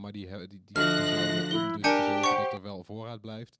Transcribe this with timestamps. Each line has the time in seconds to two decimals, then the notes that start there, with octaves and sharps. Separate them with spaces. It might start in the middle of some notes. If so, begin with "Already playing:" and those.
0.76 D2 F3 D#5 F6 F#6 A#6
1.51 E4 G7
1.84 D4 G4 A#4 G#5 G6 C#7
2.23 C5 F#5 C#6